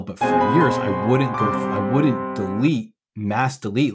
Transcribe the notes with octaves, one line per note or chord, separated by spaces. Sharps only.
B2 G#3 C4 G#5
B5
C6
D6
C3 G3 C4 C6